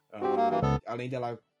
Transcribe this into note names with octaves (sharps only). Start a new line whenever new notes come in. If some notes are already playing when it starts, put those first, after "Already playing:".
C4 F#4 G4
A#3
E3 A#3
C#2 B3 A4